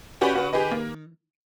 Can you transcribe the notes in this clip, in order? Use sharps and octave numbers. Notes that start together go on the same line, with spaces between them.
C#4 F#4 G4 B4 D5 B5
F#4 B4
G4 G#4 B4 D#5
A#3